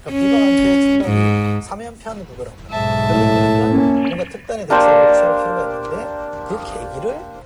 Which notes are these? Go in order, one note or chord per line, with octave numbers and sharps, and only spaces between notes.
C#4
G#2
B1 G#2 E5 A5
A2
A#3 C#4
A#3 D4 G4 C5